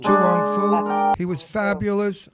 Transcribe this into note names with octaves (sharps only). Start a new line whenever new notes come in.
G#3 D4
A#4 G5